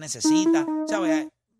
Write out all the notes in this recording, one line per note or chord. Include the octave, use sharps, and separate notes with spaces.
D#4
E4
D#4
D#4
E4
D#4